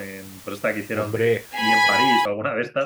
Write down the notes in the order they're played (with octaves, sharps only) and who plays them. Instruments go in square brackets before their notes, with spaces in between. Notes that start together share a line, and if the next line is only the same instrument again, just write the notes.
[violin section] G#5 B5